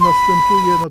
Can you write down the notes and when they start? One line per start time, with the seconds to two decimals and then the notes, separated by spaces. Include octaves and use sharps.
0.01 C6
0.06 B5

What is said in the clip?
następuje, no